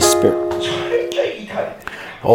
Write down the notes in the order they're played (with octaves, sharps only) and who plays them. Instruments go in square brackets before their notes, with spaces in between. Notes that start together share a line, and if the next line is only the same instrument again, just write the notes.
[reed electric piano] F4 G#4 D#5